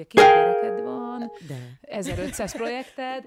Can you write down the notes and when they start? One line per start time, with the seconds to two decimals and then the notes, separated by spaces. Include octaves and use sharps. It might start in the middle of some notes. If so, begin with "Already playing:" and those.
0.18 G#4 A#4 F5 G5